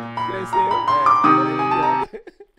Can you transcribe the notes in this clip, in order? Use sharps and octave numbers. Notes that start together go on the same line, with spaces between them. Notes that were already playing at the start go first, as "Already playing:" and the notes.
Already playing: A#2
B5
A#5
B5
C6
D6
C3 D#3 D#6
G#5
A5
A#5